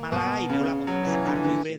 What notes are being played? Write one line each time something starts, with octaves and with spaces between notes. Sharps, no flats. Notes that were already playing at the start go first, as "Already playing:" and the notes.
Already playing: A#3
B2
C#3
F#3
E3
D3
E3
D3